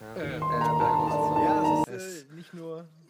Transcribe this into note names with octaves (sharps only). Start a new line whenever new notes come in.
D#2
C6
D#3 A#3 D4
A#5
D#2 A5
D#3 A#3 D4 A5
D#2 A5
D#3 A#3 D4 A#5